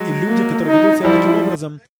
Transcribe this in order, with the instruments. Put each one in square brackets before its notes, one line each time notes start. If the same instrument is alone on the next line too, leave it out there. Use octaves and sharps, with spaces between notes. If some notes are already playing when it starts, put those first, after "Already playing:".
Already playing: [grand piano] F#3 G#3
[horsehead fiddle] A#3
D#4
[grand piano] F3 G3 [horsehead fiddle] E4